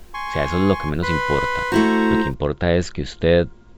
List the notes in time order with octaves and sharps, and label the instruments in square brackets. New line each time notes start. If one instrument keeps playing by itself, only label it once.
[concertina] G#5 C6 C#6
B4 B5 C6
[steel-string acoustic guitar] A3 E4 F#4 [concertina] C5 A#5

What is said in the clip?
O sea, eso es lo que menos importa. Lo que importa es que usted